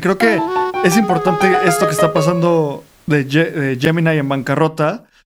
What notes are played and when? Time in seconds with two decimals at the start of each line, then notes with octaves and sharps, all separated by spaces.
0.20 F#4 F5
0.25 E4
0.38 A5
0.48 F#4
0.56 A5
0.74 F#4 G5
0.88 G4 G5
1.01 G#4
1.09 F#5
1.14 A4
1.18 G#4
1.27 G#5
1.40 G5
1.54 F#5
1.67 F5
1.81 D#5
1.99 D#5
2.16 C#5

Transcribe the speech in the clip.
creo que es importante esto que está pasando de, Gemini en bancarrota,